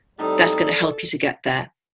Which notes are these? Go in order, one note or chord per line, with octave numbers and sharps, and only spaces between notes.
A2 G3 C4 D#4 A4
D5